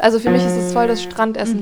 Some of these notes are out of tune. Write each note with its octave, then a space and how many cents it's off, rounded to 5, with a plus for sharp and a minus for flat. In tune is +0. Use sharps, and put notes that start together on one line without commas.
F3 +45